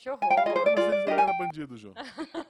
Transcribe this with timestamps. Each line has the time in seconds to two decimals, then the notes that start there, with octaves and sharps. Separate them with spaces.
0.22 G#5
0.30 G5
0.37 F5
0.46 F4 G#4 D#5
0.56 C5
0.66 D5
0.77 F4 G#4 D5
0.92 D5
1.07 D4 G4 A#4 D#5
1.18 G#5
1.27 G5